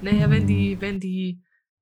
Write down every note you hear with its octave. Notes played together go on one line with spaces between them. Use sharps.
G#3
D#3
D3
G2